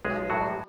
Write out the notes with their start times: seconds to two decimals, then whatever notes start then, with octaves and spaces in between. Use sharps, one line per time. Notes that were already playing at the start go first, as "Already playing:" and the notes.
0.05 B1 G#3 G#4
0.30 A2 F#3 F#4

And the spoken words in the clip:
Amor,